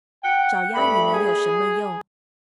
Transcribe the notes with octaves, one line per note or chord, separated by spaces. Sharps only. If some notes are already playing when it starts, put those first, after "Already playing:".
F#5 G5
G2 A3 B5
G#4